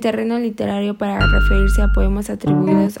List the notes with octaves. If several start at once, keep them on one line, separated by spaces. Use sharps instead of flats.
G1 F6
D3
G3 D#4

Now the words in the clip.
terreno literario para referirse a poemas atribuidos